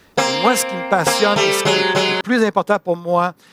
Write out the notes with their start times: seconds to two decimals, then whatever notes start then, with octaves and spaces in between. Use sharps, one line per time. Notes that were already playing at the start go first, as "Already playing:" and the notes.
0.17 A#3 C4
1.07 A#3 C4
1.36 G3 A3
1.65 F#3 G#3
1.95 F#3 G#3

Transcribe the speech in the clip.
Et moi, ce qui me passionne et ce qui est le plus important pour moi,